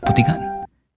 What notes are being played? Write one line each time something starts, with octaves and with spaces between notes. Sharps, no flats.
F5
G3 G5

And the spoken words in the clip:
putikan.